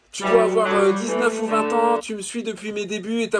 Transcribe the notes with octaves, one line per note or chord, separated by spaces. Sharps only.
E3 F#3 G3
D3 F#3 G3
E3 A3
D3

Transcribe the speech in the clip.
Tu dois avoir 19 ou 20 ans, tu me suis depuis mes débuts et t'as